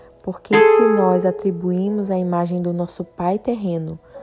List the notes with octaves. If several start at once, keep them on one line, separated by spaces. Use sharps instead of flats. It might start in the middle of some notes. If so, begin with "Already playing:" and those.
G#4 A4 C6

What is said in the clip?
Porque se nós atribuímos a imagem do nosso pai terreno